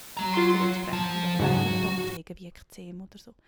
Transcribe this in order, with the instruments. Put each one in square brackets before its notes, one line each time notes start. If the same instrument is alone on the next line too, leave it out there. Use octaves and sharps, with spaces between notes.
[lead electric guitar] F#3 A#5
[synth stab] F4 C6
[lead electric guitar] F3 A5
[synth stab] G#2 C#3 F#3 [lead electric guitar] F#4